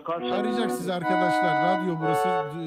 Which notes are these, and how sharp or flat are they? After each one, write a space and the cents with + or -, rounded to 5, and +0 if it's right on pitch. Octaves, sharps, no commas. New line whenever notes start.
B3 +0 F#4 -30
D#4 +0 F#5 +0 B5 +0
A4 +0 C#5 +0 F#5 -5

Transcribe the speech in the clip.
Karşı Arayacak sizi arkadaşlar. Radyo burası.